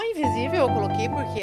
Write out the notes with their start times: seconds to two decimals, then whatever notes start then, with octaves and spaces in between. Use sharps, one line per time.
0.23 G1 A5
0.46 E5
0.67 G2 D3 G5
0.90 G5
1.12 G1 A5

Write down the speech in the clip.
Invisível eu coloquei porque